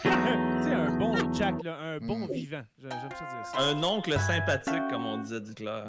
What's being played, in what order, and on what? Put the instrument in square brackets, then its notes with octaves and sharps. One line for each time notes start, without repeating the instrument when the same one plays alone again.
[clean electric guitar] E2 F#3 A3 D#4
[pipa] D#4 G5 G#5
[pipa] C4 [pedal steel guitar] F4
[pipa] E3 B3 C5
[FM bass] G2 [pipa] G3 F#4 B4 [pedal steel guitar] E5 G#5
[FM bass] C#4 [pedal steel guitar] F#4 G5 [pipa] A4 E5 F5